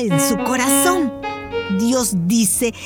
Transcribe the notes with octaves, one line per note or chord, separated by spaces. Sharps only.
C#4
B3
C#4
G#4
A#4